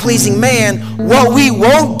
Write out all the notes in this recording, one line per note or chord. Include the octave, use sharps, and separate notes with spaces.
C3 C4
A#2 A#3
A2 A3
A3
A#2 A#3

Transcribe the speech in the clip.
pleasing man. What we won't